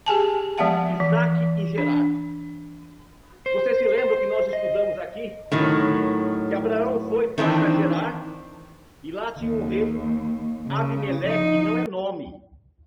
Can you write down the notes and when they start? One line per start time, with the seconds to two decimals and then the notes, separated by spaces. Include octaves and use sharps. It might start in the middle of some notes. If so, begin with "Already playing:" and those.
0.06 G4 G#4 G#5 A5
0.58 F3 G#3 B3 E5 F#5 A5
1.00 E3
1.78 D4
3.46 C5
3.98 C5
4.53 D#5
5.52 A2 D#3 F#3
7.38 D#3 E3 C4 D4
9.38 D#2
10.67 C#3
11.24 F3 D#4